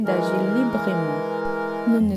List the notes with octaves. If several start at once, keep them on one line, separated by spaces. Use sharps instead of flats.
E3 G#3 A#4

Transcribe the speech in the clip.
d'agir librement. Nous ne